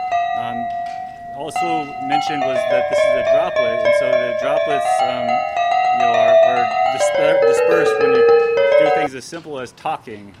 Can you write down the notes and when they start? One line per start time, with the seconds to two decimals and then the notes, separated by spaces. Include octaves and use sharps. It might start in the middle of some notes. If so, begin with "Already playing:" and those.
Already playing: F#5
0.12 F5
1.56 F#5
2.12 G5
2.27 F#5
2.42 E5
2.56 D#5
2.70 D5
2.93 D5
2.98 D#5
3.27 E5
3.56 D#5
3.85 D5
4.13 D#5
4.42 E5
4.57 D#5
4.70 F5
4.85 F#5
4.99 G5
5.29 F#5
5.57 F5
5.71 F#5
5.85 F#5
6.00 F5
6.14 E5
6.28 E5
6.43 F5
6.56 F#5
6.71 F#5
6.86 G5
7.00 D5
7.15 C#5
7.29 C#5
7.42 A#4
7.57 B4
7.71 A4
7.86 A4
8.01 A#4
8.15 A#4
8.29 A#4
8.57 C#5
8.72 D5
8.86 F#5